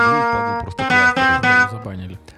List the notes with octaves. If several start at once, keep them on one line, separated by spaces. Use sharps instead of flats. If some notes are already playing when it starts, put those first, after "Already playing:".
Already playing: A#3
C4
B3
C4
B3